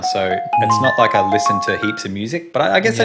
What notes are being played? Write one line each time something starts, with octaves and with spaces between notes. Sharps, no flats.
F#5
F5
G#5
C6
A6
C6
G#5
F5
C#6
G6
F6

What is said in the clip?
So mm. it's not like I listen to heaps of music, but I, I guess yeah.